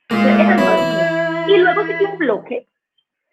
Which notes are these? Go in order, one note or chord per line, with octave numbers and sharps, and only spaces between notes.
G#3 A#3 F4
F#3 B3 E4
E3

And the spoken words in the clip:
Esas Y luego sí tiene un bloque,